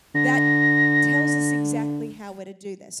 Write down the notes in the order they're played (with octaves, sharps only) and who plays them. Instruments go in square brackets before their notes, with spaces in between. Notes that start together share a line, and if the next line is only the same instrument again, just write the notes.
[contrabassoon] D3 [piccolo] A#6